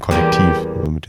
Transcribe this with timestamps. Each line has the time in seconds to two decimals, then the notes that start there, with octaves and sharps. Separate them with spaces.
0.11 E2 G3 A#3 G4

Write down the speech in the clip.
Kollektiv, mit